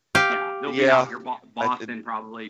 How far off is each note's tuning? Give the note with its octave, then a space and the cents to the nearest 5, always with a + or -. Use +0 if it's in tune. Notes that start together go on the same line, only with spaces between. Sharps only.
G4 +0 F5 +0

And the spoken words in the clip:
yeah, they'll beat yeah, out your Bo- Boston probably.